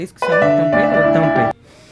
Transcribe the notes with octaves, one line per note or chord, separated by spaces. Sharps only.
B4
D5
D3 E5
D2 D5
E5
D5
D3 E4
E4
G3 G4